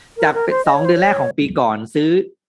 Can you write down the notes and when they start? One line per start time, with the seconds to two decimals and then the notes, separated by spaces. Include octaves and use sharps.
0.17 A#4
0.34 A#4
0.50 C5
0.65 D#5
0.74 C#5
0.85 C5
0.94 C#5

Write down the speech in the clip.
จากสองเดือนแรกของปีก่อนซื้อ